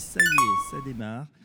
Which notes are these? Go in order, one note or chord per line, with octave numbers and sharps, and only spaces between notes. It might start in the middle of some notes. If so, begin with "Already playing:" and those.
A6
F#6
D#7
C#6